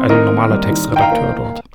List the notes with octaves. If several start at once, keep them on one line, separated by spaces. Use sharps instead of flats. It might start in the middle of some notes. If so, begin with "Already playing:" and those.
Already playing: C4
D#3 A#4 D#5
A#3
G3
D#3
D#3 G5
F5 A#5
A#3
A#3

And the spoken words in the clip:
ein normaler Textredakteur dort.